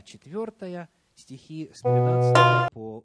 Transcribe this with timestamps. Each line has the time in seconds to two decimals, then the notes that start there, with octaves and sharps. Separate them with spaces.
1.85 B2 B3
2.35 F4